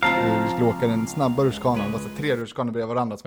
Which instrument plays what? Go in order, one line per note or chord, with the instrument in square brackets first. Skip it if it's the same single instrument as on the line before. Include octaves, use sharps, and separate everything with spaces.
[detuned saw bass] C#2 [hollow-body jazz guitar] F3 C4 F4 [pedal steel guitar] F5 [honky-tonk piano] A5 A#5
[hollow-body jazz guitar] G#3 B4 C#5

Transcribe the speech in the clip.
eh, vi skulle åka den snabba rutschkanan, det var så tre rutschkanor bredvid varandra som